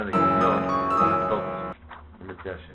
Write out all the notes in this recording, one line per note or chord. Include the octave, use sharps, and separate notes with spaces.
F#1 F#2 E3 E6
D#6
C#6
E6
F#1 F#2 E3 D#6